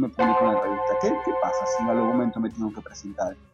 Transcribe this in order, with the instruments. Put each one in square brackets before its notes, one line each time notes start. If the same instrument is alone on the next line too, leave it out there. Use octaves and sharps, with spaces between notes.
[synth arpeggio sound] C5 F#5 A5 C6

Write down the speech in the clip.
me publico una revista? ¿Qué, ¿Qué pasa si en algún momento me tengo que presentar?